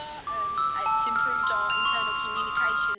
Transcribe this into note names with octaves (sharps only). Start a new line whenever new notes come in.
D6
E6
A5
F6
C6
F7
C#6
D#6
F6